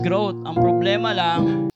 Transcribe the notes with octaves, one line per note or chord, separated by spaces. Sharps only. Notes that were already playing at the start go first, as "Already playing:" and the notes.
Already playing: A#2 F3 F#5
A#2 F3 F5
C#3 E3 G3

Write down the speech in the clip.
growth. Ang problema lang,